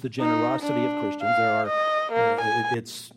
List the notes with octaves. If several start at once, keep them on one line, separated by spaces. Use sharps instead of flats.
D#4
D4
F5
D#5
A#3
G#5